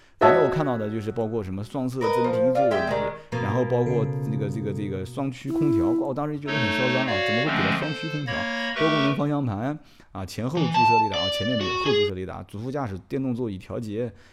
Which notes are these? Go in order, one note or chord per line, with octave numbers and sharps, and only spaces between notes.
F#4 C#5 D#5 E5 A5
A#4 B4 D#5
F3
F4 D5
G#3 G4 E5 G5
D#3 G3 G#3
B2 A#3
C#3 A4
E4
A3 D#4 A4 C#5
F#4 C#5 D5 F5
D3 F3 G#3 A3 C4 C#4
A4 C5
A#3 C#5 B5 G#6 A#6
A3 G4 A#4 B4 E5 C#6
E3
A5
D5
F#4
G#4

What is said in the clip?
反正我看到的就是包括什么双色真皮座椅，然后包括这个这个这个双区空调。我当时觉得很嚣张啊！怎么会给到双区空调？多功能方向盘啊，前后驻车雷达啊，前面没有，后驻车雷达，主副驾驶电动座椅调节